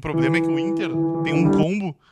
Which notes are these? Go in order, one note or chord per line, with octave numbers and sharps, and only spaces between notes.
E3
E3
E3
E3
D3
G3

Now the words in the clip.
problema é que o Inter tem um combo